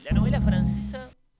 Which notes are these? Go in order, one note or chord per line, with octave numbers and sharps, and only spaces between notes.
C2 C3 F3 G#3
C2 C3 F3 G#3